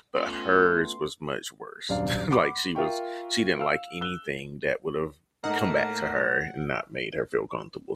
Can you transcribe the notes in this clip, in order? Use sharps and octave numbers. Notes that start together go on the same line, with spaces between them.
A3 B3 C#4 F4 C6
D#1 F#2 D4 F5
F#5 B5 C6 D6
F4 A#4 E5 G5 C#6
F5 E6
E6 F#6 G7
A2 A3 A#3 D#4 D#5 F#5